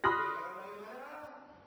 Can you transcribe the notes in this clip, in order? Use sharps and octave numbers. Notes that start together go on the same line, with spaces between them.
B5 C6 D#6 F6 F#6 A#6